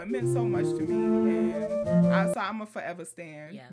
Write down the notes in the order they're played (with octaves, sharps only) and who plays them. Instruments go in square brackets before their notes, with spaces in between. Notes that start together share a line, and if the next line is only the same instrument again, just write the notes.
[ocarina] G4
[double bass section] C3 [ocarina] F4
[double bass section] D#3
[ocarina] D#4
[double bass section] A3 [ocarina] F4
[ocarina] D5
D#5
D5
[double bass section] F3 [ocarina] D#5
[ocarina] D5